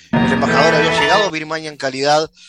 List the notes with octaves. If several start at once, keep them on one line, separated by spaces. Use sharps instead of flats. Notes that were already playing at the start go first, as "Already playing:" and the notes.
B1 E2 A#3 A#5
E3 A4 B4 G6
A#5 A6 F7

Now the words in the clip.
el embajador había llegado a Birmania en calidad